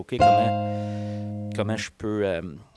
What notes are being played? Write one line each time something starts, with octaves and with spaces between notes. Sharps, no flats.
G#2 C5 F5